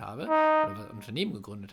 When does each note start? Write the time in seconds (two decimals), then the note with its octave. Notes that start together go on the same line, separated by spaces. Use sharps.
0.29 D#4